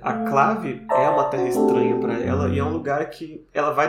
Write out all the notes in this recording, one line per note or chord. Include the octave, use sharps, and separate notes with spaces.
A3 F5
C5 D5 E5 A5 A#5
C#4 F#4
A3 C4 D4 F#4 G4 A4
F#2 B3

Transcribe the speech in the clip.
A clave é uma terra estranha para ela e é um lugar que ela vai